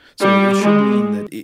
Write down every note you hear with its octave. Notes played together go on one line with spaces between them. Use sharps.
G3
G#3